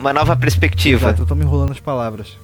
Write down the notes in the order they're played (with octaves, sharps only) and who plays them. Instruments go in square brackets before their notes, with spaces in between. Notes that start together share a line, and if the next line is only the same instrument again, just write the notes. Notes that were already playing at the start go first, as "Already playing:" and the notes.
[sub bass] A2
B2
F2
F2
F2
E2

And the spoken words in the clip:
uma nova perspectiva. Exato, eu tô me enrolando as palavras.